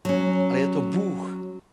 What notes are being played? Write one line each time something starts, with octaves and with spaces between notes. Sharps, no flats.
F#3 C#4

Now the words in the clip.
ale je to Bůh.